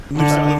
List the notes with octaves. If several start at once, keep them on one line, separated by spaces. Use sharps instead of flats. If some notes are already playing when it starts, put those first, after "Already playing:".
D3